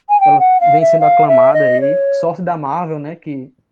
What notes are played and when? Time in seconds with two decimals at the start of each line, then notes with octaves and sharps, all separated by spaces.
0.09 G#5
0.20 G5
0.39 F#5
0.60 F5
0.81 E5
1.00 F5
1.28 E5
1.53 D#5
1.81 C#5